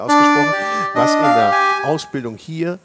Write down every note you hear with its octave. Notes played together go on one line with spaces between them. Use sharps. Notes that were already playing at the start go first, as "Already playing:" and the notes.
D4 D5
G4
D4 D#5
F5
G4
G#5